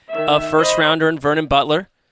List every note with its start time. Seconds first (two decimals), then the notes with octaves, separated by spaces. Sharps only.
0.11 D#3 E5
0.56 C5 D#5 B5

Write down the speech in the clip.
a first rounder in Vernon Butler.